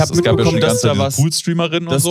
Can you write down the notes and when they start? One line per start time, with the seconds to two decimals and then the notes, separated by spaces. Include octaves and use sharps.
0.14 F4
0.24 G4
0.52 C5
0.57 B4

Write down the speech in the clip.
hab es gab ja schon mitbekommen, die dass da was- Poolstreamerinnen und Dass so.